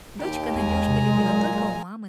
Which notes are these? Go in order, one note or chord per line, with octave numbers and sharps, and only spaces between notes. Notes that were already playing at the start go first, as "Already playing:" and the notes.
D#2 D#4 G4
E2 G#3 G#5 A#5
C3
A#2 F#3